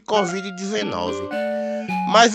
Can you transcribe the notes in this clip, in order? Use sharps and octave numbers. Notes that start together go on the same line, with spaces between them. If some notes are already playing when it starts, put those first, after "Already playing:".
G3 F#5
F5
G#3 D4
D4 G4 C5
A3 D5 F#5
F#3 G#5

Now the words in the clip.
Covid-19. Mas